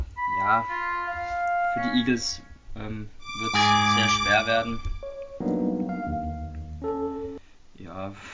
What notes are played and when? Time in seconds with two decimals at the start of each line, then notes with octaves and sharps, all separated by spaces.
0.17 B5
0.69 F4
1.07 F5
1.77 C#4
3.19 D6
3.54 G#2 G#4
5.03 C#5
5.40 F#3 G3 A#3 B3 D4 D#4
5.89 F5
6.07 D#2
6.82 C#4 A4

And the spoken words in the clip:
ja, für die Eagles ähm, wird es sehr schwer werden. Ja,